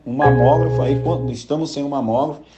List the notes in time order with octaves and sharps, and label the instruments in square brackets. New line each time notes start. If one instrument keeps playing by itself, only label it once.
[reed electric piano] C2 B2 G#4 C5 G#5 G#6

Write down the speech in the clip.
Um mamógrafo aí, estamos sem um mamógrafo